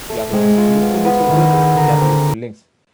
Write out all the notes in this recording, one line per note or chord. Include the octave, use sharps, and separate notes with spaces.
A3
G#3 C4
F4
B3
B3
D#3 E4
G#4
D3 A#4
C4